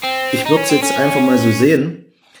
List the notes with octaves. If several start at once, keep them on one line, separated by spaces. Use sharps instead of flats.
C4
D#4
C#4
C4
C#4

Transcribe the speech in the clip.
Ich würde es jetzt einfach mal so sehen,